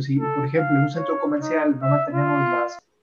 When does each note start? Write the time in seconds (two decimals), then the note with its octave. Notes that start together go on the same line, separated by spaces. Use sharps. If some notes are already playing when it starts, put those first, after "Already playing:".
0.19 A4
0.58 F5
0.96 C#5
1.40 D#4
1.82 E5
2.13 F4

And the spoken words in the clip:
Si, por ejemplo, en un centro comercial no mantenemos las,